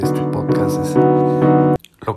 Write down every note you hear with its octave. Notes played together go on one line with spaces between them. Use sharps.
D3 F#3 B3 D#4 F#4
D3 F#3 B3 D#4 F#4
D3 F#3 B3 D#4 F#4
D3 F#3 B3 D#4 F#4